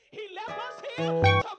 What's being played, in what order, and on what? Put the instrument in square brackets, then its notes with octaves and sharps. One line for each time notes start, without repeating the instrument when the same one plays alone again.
[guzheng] G#4 D5 E5
E3
[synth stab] G2 G5 C#6